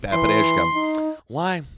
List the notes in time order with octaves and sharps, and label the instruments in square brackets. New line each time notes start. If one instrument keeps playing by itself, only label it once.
[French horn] E3 [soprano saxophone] C6
[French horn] D#4